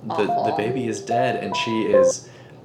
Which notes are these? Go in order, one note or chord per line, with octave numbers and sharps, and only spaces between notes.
F5
G4
F5
B5
C5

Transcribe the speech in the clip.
The the baby is dead, and she is.